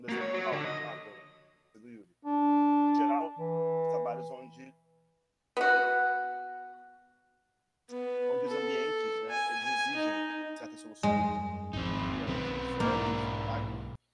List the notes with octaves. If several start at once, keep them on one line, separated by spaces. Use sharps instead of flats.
A#3 F#4
C#5
F#4 C#5
D3
D#5
D4
E3
B3 F#4
B3
A4
G#5
G#5
D#4
F#2 G3 G#3
G#1 F2 F3 C4 D#4
B1 D#3 F#3 B3 C4
G#2 A#3 D4 E4